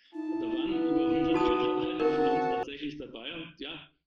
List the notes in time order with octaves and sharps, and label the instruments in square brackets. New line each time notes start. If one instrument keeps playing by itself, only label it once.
[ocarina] D#4 [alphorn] E4 [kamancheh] A5
[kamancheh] B3
[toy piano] F#4 A5 D#6
[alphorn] C4 [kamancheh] F#4 A5 [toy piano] A#4